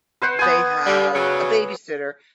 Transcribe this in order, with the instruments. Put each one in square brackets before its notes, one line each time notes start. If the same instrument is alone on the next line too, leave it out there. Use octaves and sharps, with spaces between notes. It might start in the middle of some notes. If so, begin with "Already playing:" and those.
[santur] B4 C5 F#5
B3 G#5
[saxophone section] D3 G3
C#3 F#3